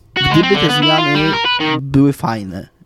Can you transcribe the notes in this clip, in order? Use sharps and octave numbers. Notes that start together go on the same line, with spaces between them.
F#4
G#3
C4
D3
B3
E4
F4
G3
A#4
B4
D#3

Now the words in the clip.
gdyby te zmiany były fajne.